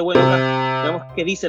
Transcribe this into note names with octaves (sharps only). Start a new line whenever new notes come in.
C3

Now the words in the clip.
bueno acá, veamos qué dice